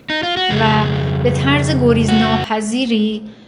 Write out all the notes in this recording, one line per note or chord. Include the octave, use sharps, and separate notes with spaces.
D#4
F4
F#4
F2 C#3 G#4
F#4